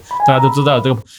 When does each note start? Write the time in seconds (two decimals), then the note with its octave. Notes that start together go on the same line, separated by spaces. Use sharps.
0.11 B5
0.20 G#5
0.29 E6
0.38 A#5
0.47 B5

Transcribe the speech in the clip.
大家都知道这个